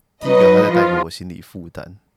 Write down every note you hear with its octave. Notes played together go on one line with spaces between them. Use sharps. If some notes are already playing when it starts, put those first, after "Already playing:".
F#3 D#4 B4 D#5
F3 F4